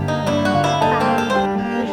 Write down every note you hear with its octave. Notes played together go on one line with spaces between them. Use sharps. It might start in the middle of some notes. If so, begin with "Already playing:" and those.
Already playing: C3
D#4
F#3 E4
F#4
C3 E4
D#4
C3 C4
A4
C5